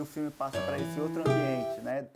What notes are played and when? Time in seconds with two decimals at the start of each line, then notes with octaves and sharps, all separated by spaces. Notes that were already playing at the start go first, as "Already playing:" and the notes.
0.53 F#2 C#5 D5
0.78 E3
1.26 C3 G4 G#4 E5 G5